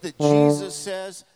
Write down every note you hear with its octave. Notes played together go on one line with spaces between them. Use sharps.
D3